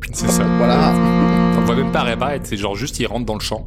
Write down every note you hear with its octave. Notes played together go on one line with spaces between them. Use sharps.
F3 A#3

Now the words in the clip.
C'est ça. Voilà, On le voit même pas réapparaître, c'est genre juste il rentre dans le champ.